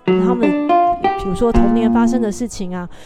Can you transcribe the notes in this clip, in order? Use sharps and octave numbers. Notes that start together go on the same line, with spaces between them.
F#3
D4
F4
G4
A#2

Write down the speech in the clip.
他们，比如说童年发生的事情啊，